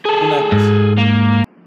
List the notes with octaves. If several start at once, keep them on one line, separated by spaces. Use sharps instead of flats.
G#4 A4
G#2
A#3